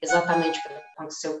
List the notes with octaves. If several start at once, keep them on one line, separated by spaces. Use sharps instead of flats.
F#5
G#5